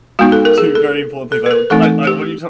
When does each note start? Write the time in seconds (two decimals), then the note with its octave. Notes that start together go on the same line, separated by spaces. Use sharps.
0.19 G#3 B3 D#4 F#4
0.32 A4
0.45 A#4
0.58 G#4
0.75 A4
1.32 A4
1.46 B4
1.51 A#4
1.70 E3 A3 C4 D#4 A4
2.07 G4